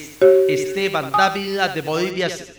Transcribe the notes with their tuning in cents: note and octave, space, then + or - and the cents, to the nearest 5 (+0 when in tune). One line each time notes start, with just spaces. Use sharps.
G4 -45 C#5 -20
G#5 +5 D#6 +0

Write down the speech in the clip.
Esteban Dávila de Bolivia